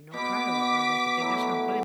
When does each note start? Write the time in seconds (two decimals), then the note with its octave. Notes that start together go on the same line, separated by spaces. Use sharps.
0.13 B2 B3 D6 B6
1.20 E3 F#3 A3